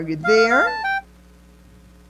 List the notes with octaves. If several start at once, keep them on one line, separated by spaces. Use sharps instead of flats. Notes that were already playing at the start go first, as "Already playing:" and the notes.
F5
F5
F5
A5
G5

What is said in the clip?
you there?